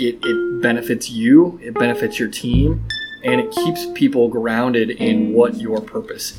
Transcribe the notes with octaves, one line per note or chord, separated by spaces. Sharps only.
F4
G#4
A1
A6
A4
F4
G3 A3 B3 D#4